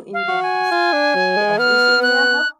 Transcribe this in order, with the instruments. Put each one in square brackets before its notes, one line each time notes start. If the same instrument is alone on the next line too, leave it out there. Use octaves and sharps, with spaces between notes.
[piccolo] F5
[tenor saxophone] F#4
[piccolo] G#5
[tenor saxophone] F4
D4
F#3
G#3
[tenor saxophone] B3 [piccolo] F6
[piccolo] F#6